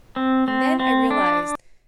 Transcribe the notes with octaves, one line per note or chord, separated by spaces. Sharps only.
C4
C4
C4
D4